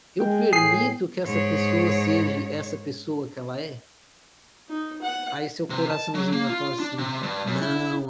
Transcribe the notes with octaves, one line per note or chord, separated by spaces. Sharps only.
G#3 G5
A2 G#4 C7
G#2 C#5
D#4
F#5
C3
A5
F#3
A#3
F4
D4
C3
G2
F#2
E4